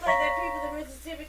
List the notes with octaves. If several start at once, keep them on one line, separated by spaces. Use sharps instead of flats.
C#5 F5 A#5 C#6 A#6 B6